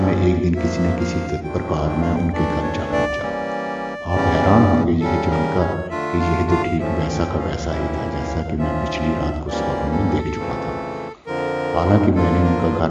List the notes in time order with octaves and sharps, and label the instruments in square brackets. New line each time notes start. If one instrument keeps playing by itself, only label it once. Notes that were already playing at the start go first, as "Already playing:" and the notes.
Already playing: [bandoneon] G2 F3 A#3 C#4 D5
G2 F3 A#3 E5
F5
A#2 A3 D4 G5
G5
F5
G5
E3 A3 D4 D5
C#5
D5
E3 G3 A#3 C#4
E2 C#3 E3 G3 C#4
C#3 G3 C#4 A4
A#4
C#5
D3 A3 D4 F4 E5
F5
F5
D3 F3 A3 C#4 E5
F5
G5
F5
F2 E3 A#3 C#4 E4 E5
F5
A#2 F3 C#4 F4 E5
F2 E3 G3 A#3 C#4 D5
A4
F2 C#3 E3 A3
F2 D3 F3 A#4
D3 F3 A#3 D4 F4 A4
A#4